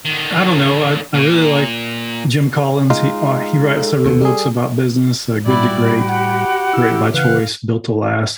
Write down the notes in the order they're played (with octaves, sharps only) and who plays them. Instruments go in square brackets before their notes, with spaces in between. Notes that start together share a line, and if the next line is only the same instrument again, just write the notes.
[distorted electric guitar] D3 D#3
A#2
[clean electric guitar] G#3 D#4 F4
[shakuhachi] A4
[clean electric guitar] D#2 B2
G3 G#4
[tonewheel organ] A2 G3 [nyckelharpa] E4 D5 [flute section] F#4 G5 B5
[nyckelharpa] G4 [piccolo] F#5
[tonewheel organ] E4 E6
[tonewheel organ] C#3 E3 B4 [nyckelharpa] F5 [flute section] F#5 F6 F#6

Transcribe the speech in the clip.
I don't know. I, I really like Jim Collins. He uh, he writes several books about business, uh, Good to Great. Great by Choice, Built to Last.